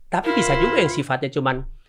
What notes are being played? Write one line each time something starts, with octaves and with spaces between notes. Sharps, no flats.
D2 E4 F4 A#4 F5 C6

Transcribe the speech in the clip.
Tapi bisa juga yang sifatnya cuman